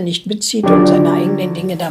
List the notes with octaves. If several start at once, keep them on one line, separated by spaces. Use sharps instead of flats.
D3 F3 F#3 G4 D5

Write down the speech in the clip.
nicht mitzieht und seine eigenen Dinge da